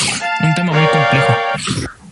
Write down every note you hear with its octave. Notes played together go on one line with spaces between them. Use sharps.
F5 A5
A#4 C#5 D5 F5 G5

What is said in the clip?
un tema muy complejo.